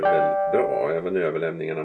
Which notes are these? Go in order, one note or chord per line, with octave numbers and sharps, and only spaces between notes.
D5 G5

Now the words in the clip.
väldigt bra. Även överlämningarna